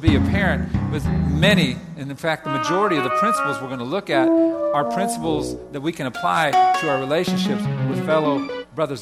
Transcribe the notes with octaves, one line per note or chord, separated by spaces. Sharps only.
F2 A#2 G#3 C#4
D#2 F#3
C2 G2
D#2 F#3
E3 F#3 A#3
D#4
D4
D#5
F#4
D#5
C#4
E4
D5
A#3
B1
F5
F#4
C#5
F#3
G#3
C#3
C3
F#3
A4
C#4
D6
B4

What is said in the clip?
be a parent, but many, and in fact, the majority of the principles we're going to look at are principles that we can apply to our relationships with fellow brothers